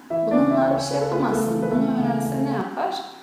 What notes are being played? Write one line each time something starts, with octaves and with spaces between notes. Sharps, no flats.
E3 E4 E5
D4 D5
C#3
E4 E5
C#3
C#4 C#5
C#3 B4
A4
B3 B4
C#3
A3 A4
E3
B4
E3 A3 A4
C#3
C#3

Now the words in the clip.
bununla bir şey yapamazsın. Bunu öğrense ne yapar?